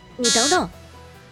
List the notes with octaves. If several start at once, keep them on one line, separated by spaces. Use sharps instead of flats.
C#4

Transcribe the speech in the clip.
你等等！